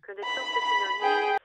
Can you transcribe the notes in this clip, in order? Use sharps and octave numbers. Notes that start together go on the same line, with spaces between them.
B5
B5
G#4 G5